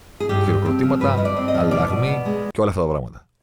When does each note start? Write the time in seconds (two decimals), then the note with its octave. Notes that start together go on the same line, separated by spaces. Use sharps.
0.20 G#4
0.29 G2 G4
0.48 G2
0.65 C4
0.83 F3
1.00 G2 B4
1.17 G2 D#5
1.25 D5
1.36 C4
1.48 D#5
1.54 F3
1.71 B2 D5
1.90 B2
2.07 B3
2.25 G#3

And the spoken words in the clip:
Χειροκροτήματα, αλλαγμοί και όλα αυτά τα πράγματα.